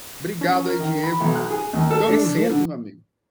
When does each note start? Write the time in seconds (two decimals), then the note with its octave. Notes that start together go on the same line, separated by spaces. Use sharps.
0.41 C#4
0.65 A#4
0.80 D#3
1.04 B5
1.21 B1
1.35 F#6
1.50 G#4
1.73 D#2
1.90 A4
2.08 D4
2.49 D3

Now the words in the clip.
Obrigado aí, Diego. Tamo Terceiro. junto, meu amigo.